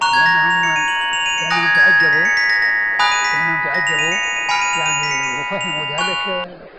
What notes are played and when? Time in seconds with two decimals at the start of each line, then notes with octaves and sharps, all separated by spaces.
0.01 A#5 C#6 F#6 F7
0.13 G#6
0.26 A#6
0.39 A#6
0.50 F7
0.63 C#7
0.76 D#7
0.88 F#7
1.01 F#7
1.13 F7
1.26 D#7
1.38 C#7
1.50 G#5 D#6 F#6 A#6
1.63 G#6
1.75 G#6
1.88 G#6
2.00 A#6
2.13 B6
2.25 C#7
2.37 B6
2.50 A#6
2.62 A#6
2.99 G#5 B5 D#6 F#6
3.12 D#7
3.25 B6
3.37 B6
3.74 A#6
3.87 F7
3.99 D#7
4.12 C#7
4.23 D#7
4.36 D#7
4.49 G#5 B5 F6 C#7
4.61 D#7
4.73 F7
4.86 D#7
5.03 B6
5.11 C#7
5.23 D#7
5.61 F7
5.98 G#5 C#6 F#6 F7